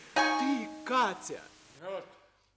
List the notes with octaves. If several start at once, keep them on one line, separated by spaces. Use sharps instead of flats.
D#4 G#5 C#6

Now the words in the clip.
Ты, Катя? Виноват.